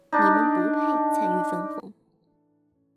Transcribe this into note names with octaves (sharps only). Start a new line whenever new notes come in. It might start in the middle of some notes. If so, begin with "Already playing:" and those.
D4 D#4